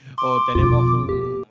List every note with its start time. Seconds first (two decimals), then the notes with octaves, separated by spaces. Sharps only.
0.18 C6 D6
0.55 F2 B2 F4
1.09 A#3 G4